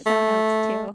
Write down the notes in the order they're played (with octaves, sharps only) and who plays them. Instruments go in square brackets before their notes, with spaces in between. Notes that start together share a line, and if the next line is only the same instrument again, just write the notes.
[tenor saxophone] A3